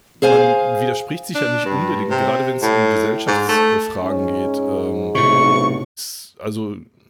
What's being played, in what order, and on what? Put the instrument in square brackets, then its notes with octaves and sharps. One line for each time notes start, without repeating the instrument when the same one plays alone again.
[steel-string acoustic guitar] G#4 C5 F5 G#5
[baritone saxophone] D4
G2
C3
A2
G#2
A3
[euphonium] G#2 [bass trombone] C#4
[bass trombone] B1 [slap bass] A2 C3 [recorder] C#6